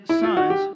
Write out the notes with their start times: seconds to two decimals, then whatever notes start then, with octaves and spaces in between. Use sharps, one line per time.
0.09 E4
0.23 F4
0.37 F#4
0.50 G4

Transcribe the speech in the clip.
sons